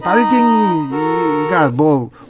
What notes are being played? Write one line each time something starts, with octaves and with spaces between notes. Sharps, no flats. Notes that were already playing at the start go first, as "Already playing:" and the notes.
D#4 D#5 B5
F#4 A4 A#4